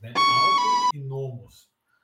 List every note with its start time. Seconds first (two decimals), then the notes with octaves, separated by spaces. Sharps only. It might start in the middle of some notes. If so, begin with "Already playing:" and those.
0.16 C#6
0.58 B5